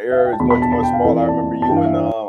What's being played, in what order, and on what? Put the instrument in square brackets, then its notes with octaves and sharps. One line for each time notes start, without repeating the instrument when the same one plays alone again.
[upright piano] E5
F5
G5
A5
E2 B2 B5
B5
A5
A5
G5
F5
F2 E3 A4
D5
A5
A5
G2 E3 G5
F5
E5
C5